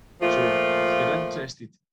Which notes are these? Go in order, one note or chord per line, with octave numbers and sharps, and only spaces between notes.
A#2 F3 A3 F4